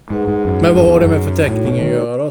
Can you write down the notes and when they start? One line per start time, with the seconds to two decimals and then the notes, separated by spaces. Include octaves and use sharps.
0.10 G#2 D#4 G#4 B4 F#5
0.27 G#2
0.45 F#2
0.62 G#2
0.75 F#2
0.87 E2
1.01 F#2
1.48 A2 A3 D#4 F#4 A4 C#5
1.65 B2
1.82 D#3